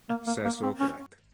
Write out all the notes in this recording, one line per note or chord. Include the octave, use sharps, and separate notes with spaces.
A#3
A#3
A#3
C4
C#4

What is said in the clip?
Сосократ.